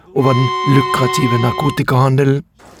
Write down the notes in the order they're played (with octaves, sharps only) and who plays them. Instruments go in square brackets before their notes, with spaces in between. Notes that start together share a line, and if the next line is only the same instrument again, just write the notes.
[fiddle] F#4 C6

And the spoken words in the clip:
over den lukrative narkotikahandelen.